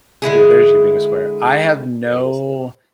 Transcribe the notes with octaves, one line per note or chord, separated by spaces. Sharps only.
D3 G#3 E4 G#4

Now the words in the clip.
Yeah, There's your bingo square. I have no